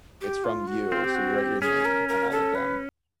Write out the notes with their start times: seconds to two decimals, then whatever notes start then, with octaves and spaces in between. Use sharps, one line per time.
0.21 G4
0.44 F4
0.67 F#4
0.91 C4 F4
1.04 G4
1.15 F#4
1.38 G4
1.62 C#4 G#4
1.85 A#4
2.09 A#4
2.31 A4
2.55 B4